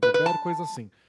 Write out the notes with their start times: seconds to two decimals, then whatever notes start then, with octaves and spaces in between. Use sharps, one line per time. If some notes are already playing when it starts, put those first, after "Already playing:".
0.03 B4
0.14 B4
0.26 A5